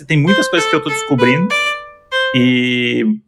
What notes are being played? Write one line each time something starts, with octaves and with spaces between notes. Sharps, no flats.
C5
A4
A4
B4
D5
C5